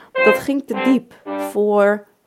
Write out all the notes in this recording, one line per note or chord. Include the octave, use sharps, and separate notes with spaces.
G2 F3 C4 C5
G2 D3 G3 C4
G2 G3 D4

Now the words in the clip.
Dat ging te diep voor